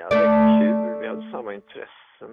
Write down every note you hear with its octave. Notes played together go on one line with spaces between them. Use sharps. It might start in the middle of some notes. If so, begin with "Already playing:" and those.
A3 D5